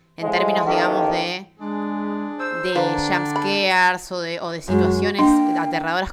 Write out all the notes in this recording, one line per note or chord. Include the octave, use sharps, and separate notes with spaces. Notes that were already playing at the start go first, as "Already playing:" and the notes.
A2 F3 G#3
A1 D#2 D#3 G4 A4
G#3 D4 G#4
C5 E6
D3 D4 F4 B4 C5 G5 A#5
A4 B5
F#2 G#3 F#4
A#3 D4 D#5 G5